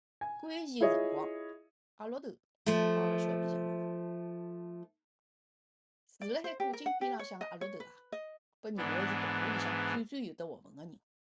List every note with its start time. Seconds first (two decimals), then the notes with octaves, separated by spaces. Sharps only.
0.21 G#5
0.80 E4 F4 G#4 C#5 D#5 E5
2.66 F3 A3
6.21 D5
6.44 C5
6.60 G4
6.73 A#4
6.86 F#5
7.01 G4
7.19 C#5
7.41 D#5
7.61 C#5
7.80 B4
8.12 D#5
8.77 G#2 E3 B3 D4